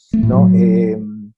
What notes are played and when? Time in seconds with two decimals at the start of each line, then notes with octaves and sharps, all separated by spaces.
0.13 A3
0.23 A2
0.32 F#3